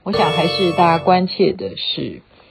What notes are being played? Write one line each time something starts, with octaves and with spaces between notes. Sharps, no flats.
F#1 A4 A#4 D5 C#6 E6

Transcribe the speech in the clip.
我想还是大家关切的是